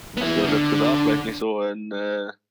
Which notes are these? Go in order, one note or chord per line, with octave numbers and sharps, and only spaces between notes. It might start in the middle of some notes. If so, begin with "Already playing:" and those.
B3 E4
D3